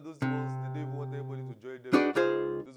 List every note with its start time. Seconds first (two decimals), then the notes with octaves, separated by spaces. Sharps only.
0.22 C3
1.93 D4 D#4 F#4 G#4 B4 D5
2.15 C#2 D#4 F4 G#4 C5